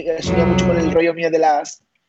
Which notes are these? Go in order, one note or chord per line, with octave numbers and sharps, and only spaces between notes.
C2 F2 F#3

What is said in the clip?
se unía mucho con el rollo mío de las